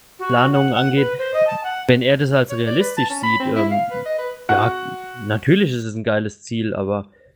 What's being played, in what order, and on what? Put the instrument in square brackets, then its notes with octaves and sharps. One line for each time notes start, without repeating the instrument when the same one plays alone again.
[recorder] F#4
F#5
F#5
B4
C5
D#5
A5
F#5
[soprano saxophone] C#5
D5
B4
A5
C#4
B5
C4
E4
F5
B4
D#5
B4
[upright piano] F#4 F#5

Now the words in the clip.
Planungen angeht, wenn er das als realistisch sieht, ähm, ja, natürlich ist es ein geiles Ziel, aber